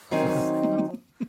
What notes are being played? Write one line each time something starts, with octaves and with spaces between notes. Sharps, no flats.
D#3 F#3 C4 D#4 G#5